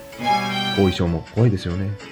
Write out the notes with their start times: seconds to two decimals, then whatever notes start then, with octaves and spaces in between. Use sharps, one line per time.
0.21 B2 G3 G#5
0.52 G5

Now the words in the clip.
後遺症も怖いですよね。